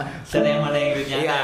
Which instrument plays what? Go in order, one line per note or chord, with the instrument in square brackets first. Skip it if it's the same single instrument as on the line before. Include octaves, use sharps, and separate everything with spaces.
[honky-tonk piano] E3 A3 [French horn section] D5